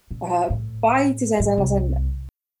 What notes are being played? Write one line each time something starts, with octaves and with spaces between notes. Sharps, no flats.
A#2
A2
A2
C2